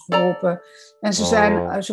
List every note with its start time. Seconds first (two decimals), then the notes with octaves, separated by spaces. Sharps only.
0.12 A4 D5 A#5
1.18 F2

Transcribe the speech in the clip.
geholpen. En ze, zijn, ze